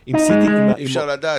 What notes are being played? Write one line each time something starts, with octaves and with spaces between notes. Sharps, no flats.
D#4
G#3
G#3